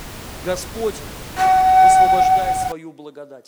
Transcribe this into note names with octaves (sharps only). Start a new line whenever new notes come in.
F#5